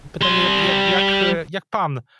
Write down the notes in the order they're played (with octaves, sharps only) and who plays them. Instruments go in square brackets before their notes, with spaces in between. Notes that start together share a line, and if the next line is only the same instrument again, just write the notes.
[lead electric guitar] G3 C6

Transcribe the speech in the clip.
Pytanie, jak, jak, jak, jak pan